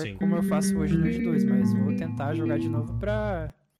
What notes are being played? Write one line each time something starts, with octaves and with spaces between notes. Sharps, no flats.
G3
G3
G3
G3
D2
E3
A#3
A#3
G3
G3
A2
G3
B3
A2
A2
E4
B3
A2
A#2
B1
B1
A#2